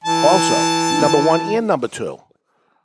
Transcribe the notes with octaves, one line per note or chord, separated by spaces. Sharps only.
E3 A5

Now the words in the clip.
also. His number one and number two.